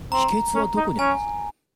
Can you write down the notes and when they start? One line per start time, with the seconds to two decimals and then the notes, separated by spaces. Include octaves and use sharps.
0.12 C4 A#5
0.55 C#4
0.77 D#4
0.99 C#4 G#5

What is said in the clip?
秘訣はどこにあるんですか？